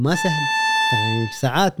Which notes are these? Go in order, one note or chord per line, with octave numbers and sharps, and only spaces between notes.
A5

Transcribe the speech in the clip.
ما سهل. يعني ساعات